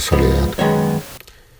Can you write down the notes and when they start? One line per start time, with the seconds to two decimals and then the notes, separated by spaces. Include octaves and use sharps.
0.12 G#2 F3 B3
0.58 F#2 D#3 G#3 B3 C#5